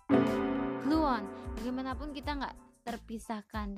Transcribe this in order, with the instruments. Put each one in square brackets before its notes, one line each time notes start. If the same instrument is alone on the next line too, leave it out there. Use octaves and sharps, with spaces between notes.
[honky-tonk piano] F#2 C3 A3 B3